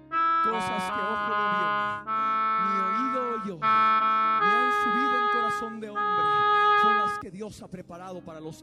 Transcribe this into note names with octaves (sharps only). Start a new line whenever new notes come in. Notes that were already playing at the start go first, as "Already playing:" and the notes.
E4
F#3
G#3
G#3
A3
A3
A3
G#4
G#4